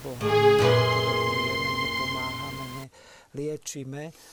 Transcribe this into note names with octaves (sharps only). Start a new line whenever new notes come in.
A2 G#4
F#2 A#2 B4 C6